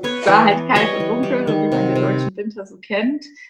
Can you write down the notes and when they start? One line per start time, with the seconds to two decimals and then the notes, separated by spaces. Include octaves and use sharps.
0.03 B3 B4 C#5
0.28 E3
0.51 B3
0.76 G3 C#5 D#5
1.00 E3
1.23 G3
1.47 D#3
1.72 C3
1.95 C3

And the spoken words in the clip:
war halt kalt und dunkel, so wie man den deutschen Winter so kennt.